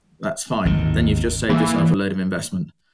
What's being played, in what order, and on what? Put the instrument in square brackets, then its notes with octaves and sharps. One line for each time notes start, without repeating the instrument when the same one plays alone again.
[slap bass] G#1 D#2 D#3
[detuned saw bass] E3 [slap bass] A#3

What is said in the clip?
That's fine. Then you've just saved yourself a load of investment.